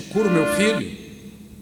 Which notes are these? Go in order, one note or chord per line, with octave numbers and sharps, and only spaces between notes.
D4 F4